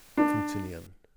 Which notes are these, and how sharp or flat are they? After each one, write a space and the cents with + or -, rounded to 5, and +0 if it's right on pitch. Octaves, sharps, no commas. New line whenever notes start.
D4 +20